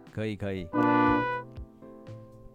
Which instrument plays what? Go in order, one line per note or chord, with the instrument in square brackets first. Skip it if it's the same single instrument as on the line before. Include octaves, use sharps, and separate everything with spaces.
[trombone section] A#2 D4 [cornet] B4